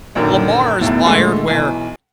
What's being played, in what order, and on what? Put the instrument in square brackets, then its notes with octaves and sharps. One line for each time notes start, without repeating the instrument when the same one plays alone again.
[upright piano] A#1 F#2 D3 D#3
E1 E2 A2
A#2 D3 G#3 A3
B1 E3 G#5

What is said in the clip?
Lamar's wired where